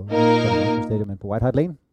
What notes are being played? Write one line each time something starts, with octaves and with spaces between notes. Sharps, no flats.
A#2 A#3 D#4 A#4